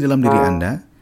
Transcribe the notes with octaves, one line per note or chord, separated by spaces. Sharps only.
C#3